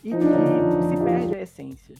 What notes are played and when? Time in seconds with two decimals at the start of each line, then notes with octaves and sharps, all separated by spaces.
0.11 F3 D#4
0.21 D4
0.31 D3 C#4 D#4
0.57 F2
0.78 F2
1.00 F3 F4 G4